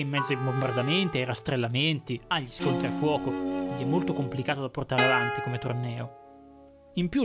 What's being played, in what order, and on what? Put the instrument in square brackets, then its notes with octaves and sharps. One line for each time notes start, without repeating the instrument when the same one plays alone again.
[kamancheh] G4 [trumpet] G#4 [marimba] B5 C#6 F#6
[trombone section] F3 [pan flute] C#4
[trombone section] F#2
[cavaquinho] G#4 F5 G#5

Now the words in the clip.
in mezzo ai bombardamenti, ai rastrellamenti, agli scontri a fuoco, quindi è molto complicato da portare avanti come torneo. In più